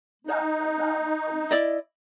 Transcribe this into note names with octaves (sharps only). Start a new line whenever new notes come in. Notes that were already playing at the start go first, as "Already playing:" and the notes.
D#4
E4 D5 D#5